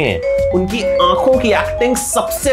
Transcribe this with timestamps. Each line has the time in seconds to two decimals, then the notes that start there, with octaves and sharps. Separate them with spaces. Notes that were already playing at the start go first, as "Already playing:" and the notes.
0.04 B4
0.23 C#5
0.51 G3
0.81 C#5
0.95 C5
1.34 D#5
1.52 D#5
1.78 G#5
2.13 E5